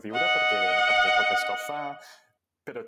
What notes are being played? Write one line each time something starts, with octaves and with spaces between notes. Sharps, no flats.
D#5 F#5